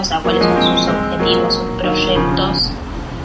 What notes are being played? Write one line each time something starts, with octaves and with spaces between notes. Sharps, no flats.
F#3 A#3
F3 G#3
G#3 C4
G#3 C4
F#3 A#3
D#3 F#3
D#3
C#3 F3
C#3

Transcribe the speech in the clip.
o sea, cuáles son sus objetivos, sus proyectos.